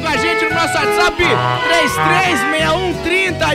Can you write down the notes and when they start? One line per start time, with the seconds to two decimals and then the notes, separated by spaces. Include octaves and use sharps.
0.15 A4
0.50 F#5
0.81 G#4
1.21 B2
1.61 B4
1.96 D#3
2.31 G4